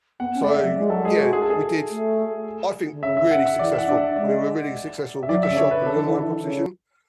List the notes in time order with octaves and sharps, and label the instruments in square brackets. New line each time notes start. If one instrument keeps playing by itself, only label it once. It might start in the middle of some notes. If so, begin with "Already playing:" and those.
[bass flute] B3 [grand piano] F#5
[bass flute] C#4
[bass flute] G#3 [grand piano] D5
[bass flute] A3 [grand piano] E5
[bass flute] F#3
[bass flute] G#3 [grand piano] D5
[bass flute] F#3 [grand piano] A4
[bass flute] G#3 [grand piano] G#4
[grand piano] F#4
G#4
A4
G#4
[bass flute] A3
D3
[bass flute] C#3 [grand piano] E5
[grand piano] E5
[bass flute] C#3 [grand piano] F#5
[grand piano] E5
[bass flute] E3 [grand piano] D5
[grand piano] E5
F#5
[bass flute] D4 [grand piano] D5
[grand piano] E5
[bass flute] G#3 [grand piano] D5
[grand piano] E5
[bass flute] F#3 [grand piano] D5
[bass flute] C#3 [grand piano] E5
[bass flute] D3 [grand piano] C#5
[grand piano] B4
[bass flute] C#3 [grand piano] A4
[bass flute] E3
D3
E3
D3
E3
C#3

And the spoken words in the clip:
So yeah, we did. I think really successful. We were really successful with the shop and the online proposition.